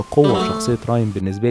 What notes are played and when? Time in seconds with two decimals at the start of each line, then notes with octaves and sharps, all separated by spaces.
0.24 G3
0.29 G2
0.35 F#3
0.40 A3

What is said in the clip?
قوة في شخصية راين بالنسبة